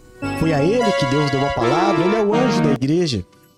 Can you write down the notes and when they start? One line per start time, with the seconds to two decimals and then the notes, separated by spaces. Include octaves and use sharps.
0.22 G1 C#4 E7
0.79 C#5 F5 B5
1.60 E4 F4 A4 A#4 D6 E6
2.32 D#3 F#3 A#3 D#4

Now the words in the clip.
Foi a ele que Deus deu a palavra. Ele é o anjo da igreja.